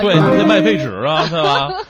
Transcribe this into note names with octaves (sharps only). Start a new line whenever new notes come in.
D#3
G3
C4
D#4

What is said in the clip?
对，你可以卖废纸啊， 对吧？